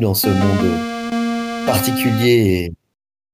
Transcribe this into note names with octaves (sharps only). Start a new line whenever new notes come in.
C4
G#3
A#3
A#3
C4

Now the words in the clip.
dans ce monde particulier